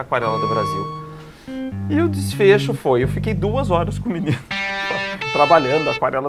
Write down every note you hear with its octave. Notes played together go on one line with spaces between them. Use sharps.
D#3 C#6
C4
G2
C#3
G1
G3
A4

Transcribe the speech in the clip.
Aquarela do Brasil. E o desfecho foi, eu fiquei duas horas com o menino trabalhando a Aquarela